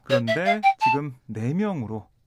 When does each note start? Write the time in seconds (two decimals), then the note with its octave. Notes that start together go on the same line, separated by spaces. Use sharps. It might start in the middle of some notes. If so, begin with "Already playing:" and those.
0.10 C#5
0.28 E5
0.45 F5
0.63 G5
0.81 A5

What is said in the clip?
그런데 지금 4명으로